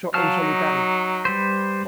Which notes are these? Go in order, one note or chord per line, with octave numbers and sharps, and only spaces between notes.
F#3 F5 A5 F6
D#4
G3 B4 C5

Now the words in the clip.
en solitario. Mm.